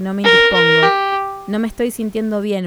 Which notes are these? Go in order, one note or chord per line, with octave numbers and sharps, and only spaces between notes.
A#4
A#4
G4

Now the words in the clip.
no me indispongo. No me estoy sintiendo bien